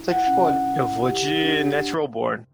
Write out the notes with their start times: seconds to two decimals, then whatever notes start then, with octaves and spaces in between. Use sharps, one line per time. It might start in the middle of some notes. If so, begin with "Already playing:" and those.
Already playing: E4
0.08 F#5
0.27 C#4 F#5
0.65 E4
1.03 G4
1.42 D4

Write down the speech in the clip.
Você que escolhe. Eu vou de Natural Born.